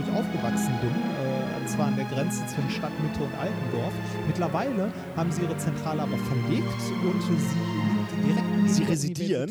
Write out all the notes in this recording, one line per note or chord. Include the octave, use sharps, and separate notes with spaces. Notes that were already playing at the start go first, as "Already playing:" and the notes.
Already playing: F2 C3 E3 G#3 F#5
G#5
C3 E3 G3 A#3
B2 G#3
F2 C#3 E3 A3 A5
A2 F3 G#3
F2 C#3 F#3
G2 D3 G3 A#3
A#2 G3 A#3 C6
C6
C#6
A2 F3 A3 C6
A#5
G#2 F3 G#3 A#5